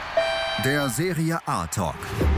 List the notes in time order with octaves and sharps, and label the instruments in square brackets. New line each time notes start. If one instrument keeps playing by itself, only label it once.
[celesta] E5 [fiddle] G5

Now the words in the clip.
Der Serie A Talk.